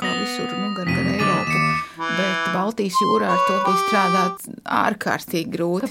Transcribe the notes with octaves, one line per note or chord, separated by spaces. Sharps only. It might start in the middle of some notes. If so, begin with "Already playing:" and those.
B3 D#6 A#6
F2 A2 C3 B6 D#7
D3 F#3 G#3 D6 A6 D#7
D#2 C#7 E7
E3
C6
B4 C#5
G4